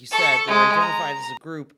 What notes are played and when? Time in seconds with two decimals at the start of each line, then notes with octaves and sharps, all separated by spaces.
0.11 A4 C#6
0.47 G#3
0.81 A#5